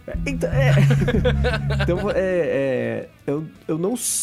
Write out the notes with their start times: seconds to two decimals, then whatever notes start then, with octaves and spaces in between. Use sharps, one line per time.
0.14 E3
0.52 C#3
0.97 D1
1.14 C#2
1.51 C#2
1.96 D#4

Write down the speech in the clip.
é, então, é. então, é, é, eu, eu não.